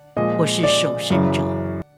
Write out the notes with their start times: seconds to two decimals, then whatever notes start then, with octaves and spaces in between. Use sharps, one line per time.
0.16 A#2 F3 G#3 D#5
0.63 D5
1.10 F#2 C#3 E3